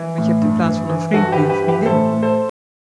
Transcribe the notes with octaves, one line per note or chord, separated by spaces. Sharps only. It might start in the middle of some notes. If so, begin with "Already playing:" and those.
Already playing: E3
A2
G2
E3
E3
G2 F#4 A4
G4 B4
G2
G4 B4
E3
G4 B4
A2 A4 C5
A2
A4 C5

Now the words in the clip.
Want je hebt in plaats van een vriend nu een vriendin.